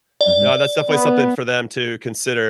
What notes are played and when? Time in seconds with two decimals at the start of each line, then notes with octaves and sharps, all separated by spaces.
0.21 D5
0.90 B3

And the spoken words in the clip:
No, that's definitely something for them to consider.